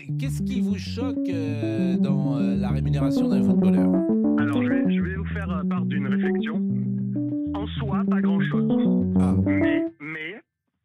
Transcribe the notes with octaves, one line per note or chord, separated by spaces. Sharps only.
D3
D2
G3
G3
F#2
F#2
C#4
C#4
A2
A2
E4
F#3
G3
D3
C#4
G3
D2
D2
D3
C#4
B3
G3
F#3
F#3
C#4
E4
A3
D4
A2
B3
C#4
F#3
E2
E2
E2
F#3
F#3
B2
G3
G3
F#4
A3
G3
B2
G3
B2
D4
D4
E2
E2
C#3
G3
G3
G3
D3
A3
B3
F#3
F#2
F#2
G2
D4
E4